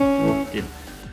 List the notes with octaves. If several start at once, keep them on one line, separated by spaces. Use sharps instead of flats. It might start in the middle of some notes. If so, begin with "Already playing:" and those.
Already playing: C#4
A2 E3 A3